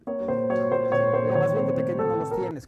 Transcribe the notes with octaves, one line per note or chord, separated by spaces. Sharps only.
A#3 C#5
A#2 C5
F#3 C#5
A#2 C5
A#2 C#5
A#3 C5
D#3 C#5
C3 C5
A3
A2 A4
A2
A#4